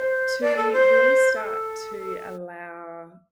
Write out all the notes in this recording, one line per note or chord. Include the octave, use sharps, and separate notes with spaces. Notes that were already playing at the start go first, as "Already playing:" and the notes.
Already playing: C5
D5
A4
C5
A4
A4